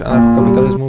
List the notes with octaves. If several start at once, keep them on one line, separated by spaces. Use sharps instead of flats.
A#2
G3